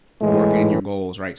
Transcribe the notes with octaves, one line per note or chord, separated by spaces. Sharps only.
A2 E3 G#3